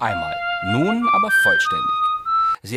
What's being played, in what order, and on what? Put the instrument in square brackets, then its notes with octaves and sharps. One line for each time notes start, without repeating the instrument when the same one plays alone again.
[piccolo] F5
D6
G6
D#6
E6